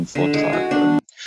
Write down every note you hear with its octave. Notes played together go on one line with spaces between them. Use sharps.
D3
G#3
F#4
D4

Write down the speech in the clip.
einen Vortrag? Ähm,